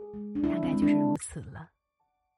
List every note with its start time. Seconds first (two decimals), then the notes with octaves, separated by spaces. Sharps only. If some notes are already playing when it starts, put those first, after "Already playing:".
Already playing: G#4
0.14 G#3
0.35 D4
0.42 D3 E4
0.63 C4
0.73 G#3
0.82 D4